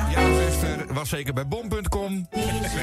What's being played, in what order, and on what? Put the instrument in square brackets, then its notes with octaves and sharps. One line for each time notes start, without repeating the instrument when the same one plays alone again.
[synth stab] D#3 C4 F#4 C#6 C#7 E7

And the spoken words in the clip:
Ja, zuster, was zeker bij bom.com.